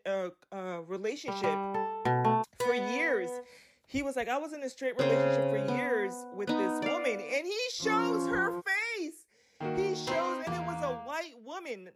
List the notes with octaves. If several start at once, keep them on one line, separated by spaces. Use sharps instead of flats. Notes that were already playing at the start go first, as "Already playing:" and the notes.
G3
G3
A4
B2
A3
B3
C#3 C4 C5
B3
B3 D#4
D5 F5
F3 C#4
D#3 A#3 F#4
C4 D#4 B4 C5 C7
E2 A#3